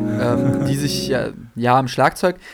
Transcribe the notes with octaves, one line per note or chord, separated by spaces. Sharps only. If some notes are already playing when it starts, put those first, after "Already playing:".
Already playing: A#2 G#3 D#4
G#1 G#2 F#3 C#4
C#2 C3 F#3